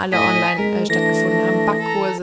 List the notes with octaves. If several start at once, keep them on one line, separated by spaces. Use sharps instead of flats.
A2 D#5 G#5 B6
G#3 A#4
E3 A3 D4 A#6
A4 A#5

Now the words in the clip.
alle online äh, stattgefunden haben, Backkurse.